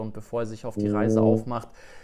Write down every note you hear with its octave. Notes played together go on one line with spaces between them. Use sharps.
G#2
A2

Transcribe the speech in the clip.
Und bevor er sich auf die Reise aufmacht,